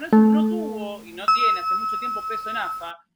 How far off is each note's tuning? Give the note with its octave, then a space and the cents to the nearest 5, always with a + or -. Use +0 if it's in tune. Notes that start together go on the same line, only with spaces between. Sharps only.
A3 -20
E6 -30